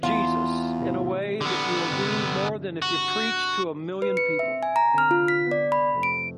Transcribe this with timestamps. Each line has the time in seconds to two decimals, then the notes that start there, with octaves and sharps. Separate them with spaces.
0.03 E2 F4
1.41 D3 B3
2.82 F#4
4.02 B4
4.17 C#7
4.39 E5
4.63 G#5
4.76 A#5
4.98 F6
5.11 F4
5.28 B6
5.51 D5
5.72 B5
6.03 D7